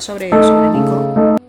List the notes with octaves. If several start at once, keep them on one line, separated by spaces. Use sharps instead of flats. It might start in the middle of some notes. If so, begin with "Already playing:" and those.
A3 D#4 A4
C#3
A3 D#4 A4